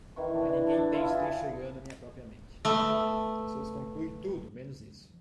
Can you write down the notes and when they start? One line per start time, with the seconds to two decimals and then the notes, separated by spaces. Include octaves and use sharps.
0.16 D#3 E3 C#6
0.34 D4
0.49 E3
0.66 D4 A4
0.92 E4 F4 E5
1.12 D4 G4 G#4
2.65 A3 B3